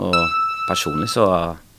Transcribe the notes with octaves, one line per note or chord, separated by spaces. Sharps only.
E6